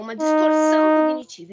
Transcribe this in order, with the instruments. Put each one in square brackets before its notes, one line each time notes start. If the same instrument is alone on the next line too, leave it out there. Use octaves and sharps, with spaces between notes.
[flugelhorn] D#4